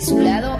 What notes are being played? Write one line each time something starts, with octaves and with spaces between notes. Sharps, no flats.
A3 C#4 E4